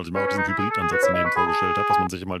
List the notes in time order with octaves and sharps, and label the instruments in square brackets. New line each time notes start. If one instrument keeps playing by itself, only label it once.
[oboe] C#4 [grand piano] B4
[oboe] C#4
D#4
E4
G#4
A4
G#4
[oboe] F#4 [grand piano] B4
[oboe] E4 [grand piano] C#5
[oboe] E4 [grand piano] D#5
[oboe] B4 [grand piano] C#6
[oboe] G#4 [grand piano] B5
[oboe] G#4 [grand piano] A5
[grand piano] G#5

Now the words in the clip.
Also ich mag auch diesen Hybridansatz, den ich eben vorgestellt habe, dass man sich immer